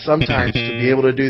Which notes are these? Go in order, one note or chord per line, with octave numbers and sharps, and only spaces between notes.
A#2
A2
F2
G2
A#2